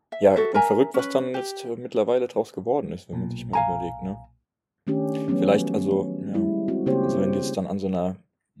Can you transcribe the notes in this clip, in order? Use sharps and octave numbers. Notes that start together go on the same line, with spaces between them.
E5
F#4 A4 E5
A#4 E5 G#5 A#5
C#4 B4
G4
B1 A#2
F5 G#5 A#5
D#3 A3 C#4 D4 G4
F3 F#3 A3 B3 C#4
F#3
G3 G#3 E4
C4 F#4
C#3 A#3 C4 G4 C5 C#5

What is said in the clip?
Ja, und verrückt, was dann jetzt mittlerweile draus geworden ist, wenn man sich mal überlegt, ne? Vielleicht, also, ja. Also wenn du jetzt dann an so einer